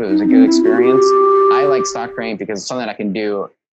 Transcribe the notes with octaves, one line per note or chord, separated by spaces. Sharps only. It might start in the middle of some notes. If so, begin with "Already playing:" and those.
D#4
C4
E4
F#4
G4